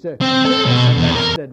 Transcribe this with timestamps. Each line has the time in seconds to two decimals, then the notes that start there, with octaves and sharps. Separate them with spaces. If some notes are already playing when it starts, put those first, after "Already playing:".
0.21 C4
0.45 A4
0.66 B2
0.97 E2
1.16 A#4